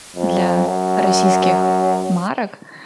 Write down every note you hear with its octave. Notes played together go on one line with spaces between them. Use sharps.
F2
F#2